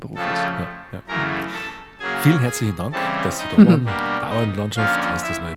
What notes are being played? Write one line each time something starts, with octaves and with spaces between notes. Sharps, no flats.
F2 C#3 F3 A3 A4 A5
F#2 C#3 E3 A3 A#4 A#5
A4 A5
C#3 F#3 A#3 G#4 G#5
G#4 G#5
C#3 E3 G3 C4 A4 A5
D#4 D#5
B2 G3 A#3 D4
D#4 D#5
F2 D3 F3 A#3 C#4 F4 F5
E4 E5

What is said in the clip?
Beruf ist. Ja, ja. Mhm. Vielen herzlichen Dank, dass Sie da waren. Bauernlandschaft heißt das neue